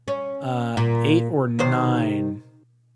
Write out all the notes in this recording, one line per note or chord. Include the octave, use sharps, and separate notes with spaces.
C#4
A#2
C3 D#3 C5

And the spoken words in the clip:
Uh, eight or nine